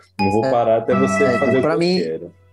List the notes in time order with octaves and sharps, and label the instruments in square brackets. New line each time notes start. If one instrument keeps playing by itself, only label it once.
[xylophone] G#5
[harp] G2 D6 E6 [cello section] E5